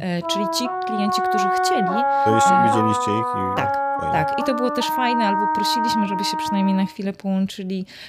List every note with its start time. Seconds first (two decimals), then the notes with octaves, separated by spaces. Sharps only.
0.23 E4
0.65 F#4
1.08 F#4
1.90 C#4
2.31 C#4
2.73 B3
3.57 C#4
3.98 C#4
4.40 D4
4.80 D#4
6.05 D#4